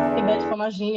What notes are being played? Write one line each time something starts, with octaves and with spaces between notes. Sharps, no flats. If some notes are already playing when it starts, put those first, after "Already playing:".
Already playing: E2 D3 D4 E5